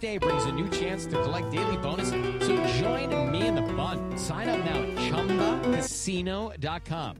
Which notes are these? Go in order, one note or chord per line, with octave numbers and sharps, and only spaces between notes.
B4
E3 A4
E3 G4
A2 B4
F#3 A4
B2 G4
F#4
G4
B2 G4
F#4
E4
F#4
E3 E4
D4
A2
E4
F#3
C3
E4
F#3 F#4
G4
B2 A4
G4
F#4
C3 E4
B3
C4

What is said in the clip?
day brings a new chance to collect daily bonuses. So join me in the fun. Sign up now at ChumbaCasino.com.